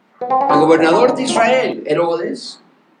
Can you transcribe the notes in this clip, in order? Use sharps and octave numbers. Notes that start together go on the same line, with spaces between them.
B3
C4
C#4
G1 C4 D4
F2
C#4 D#4
D3
F4
D3 D4 E4